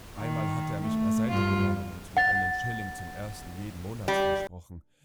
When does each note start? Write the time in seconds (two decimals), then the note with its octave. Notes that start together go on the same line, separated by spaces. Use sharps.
0.17 D#3
0.80 A3
1.30 G2 F4
2.17 F#5 A6
4.08 G3